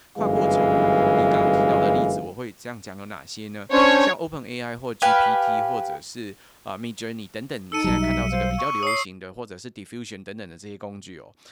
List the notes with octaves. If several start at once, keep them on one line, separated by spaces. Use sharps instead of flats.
G1 F#2 E3 G#3 F5
C#4 D4 C5 C#5
G4 B4 F5 G#5
D#4 A4 E6 C#7 D#7
B1 F#3 G3 A5
E5
C5 F5
C#6
C#5 D#6 C7